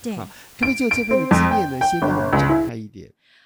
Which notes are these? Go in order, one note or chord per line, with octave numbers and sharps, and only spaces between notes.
D7
D7
C4
F2
G5
G5
G1
C#2
E4